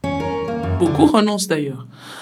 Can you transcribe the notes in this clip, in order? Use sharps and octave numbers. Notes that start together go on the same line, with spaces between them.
C#4
A#4
A#3
F#2
D3